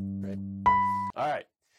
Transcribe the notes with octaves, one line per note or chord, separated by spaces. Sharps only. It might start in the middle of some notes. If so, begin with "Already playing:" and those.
Already playing: G2
B5